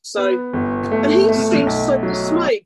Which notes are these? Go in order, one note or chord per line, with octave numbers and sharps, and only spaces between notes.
B3
G1
A3
A3
B1
F#3